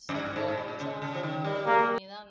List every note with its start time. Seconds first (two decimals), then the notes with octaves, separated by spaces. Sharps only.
0.09 F2
0.14 G2
0.36 G#2
0.48 G#2
0.57 A#2
0.68 A#2
0.80 C#3
1.02 C#3
1.15 F3
1.23 D#3
1.44 G3
1.66 G#3 A#3
1.79 G#3